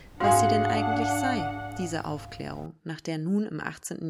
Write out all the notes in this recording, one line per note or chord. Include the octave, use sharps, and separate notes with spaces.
G#2 D4 F#4 G#4 F5 F#5